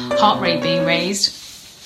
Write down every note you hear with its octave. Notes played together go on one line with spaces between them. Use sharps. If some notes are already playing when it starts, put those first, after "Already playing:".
Already playing: B2
C4 D5
B2
D5
B2 C#5
D#4